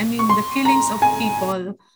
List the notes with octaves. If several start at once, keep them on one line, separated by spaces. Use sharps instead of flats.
C#6
C6
A#5
G#5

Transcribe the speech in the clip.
I mean, the killings of people.